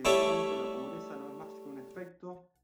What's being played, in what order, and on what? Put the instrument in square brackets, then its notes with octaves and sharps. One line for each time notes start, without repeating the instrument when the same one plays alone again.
[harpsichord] G3 A3 E4 A4 C#5 E5